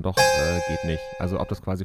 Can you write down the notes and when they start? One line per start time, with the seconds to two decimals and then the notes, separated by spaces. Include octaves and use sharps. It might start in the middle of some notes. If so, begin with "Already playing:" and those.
0.17 C5 G5 G#5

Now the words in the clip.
doch, äh, geht nicht. Also ob das quasi